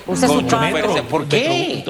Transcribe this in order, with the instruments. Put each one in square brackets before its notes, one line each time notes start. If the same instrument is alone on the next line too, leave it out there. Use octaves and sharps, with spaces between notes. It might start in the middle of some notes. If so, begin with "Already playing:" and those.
[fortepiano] F2